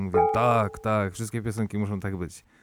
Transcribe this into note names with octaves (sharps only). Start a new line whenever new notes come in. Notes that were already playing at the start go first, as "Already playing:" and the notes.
A4 B4 G5 G#5